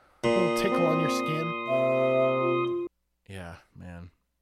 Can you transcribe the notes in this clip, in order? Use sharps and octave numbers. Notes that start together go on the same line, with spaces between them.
A#2 C6 D#6
C4
C3 E5
F4